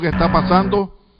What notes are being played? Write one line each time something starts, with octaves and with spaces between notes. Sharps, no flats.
B1 F#2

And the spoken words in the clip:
que está pasando.